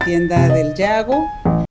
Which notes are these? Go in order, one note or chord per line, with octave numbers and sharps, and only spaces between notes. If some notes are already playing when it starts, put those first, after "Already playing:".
A6
C3
D#5
D#5
G#5
A1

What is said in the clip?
tienda del Yago